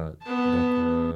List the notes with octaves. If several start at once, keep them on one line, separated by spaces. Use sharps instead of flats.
B3 A5